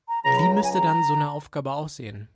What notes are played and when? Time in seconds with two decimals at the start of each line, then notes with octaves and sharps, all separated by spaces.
0.09 A#5
0.24 C#2 C#3 F#3 A#5
0.36 B5
0.40 A#5
0.56 A#5
0.64 G#5
0.73 A#5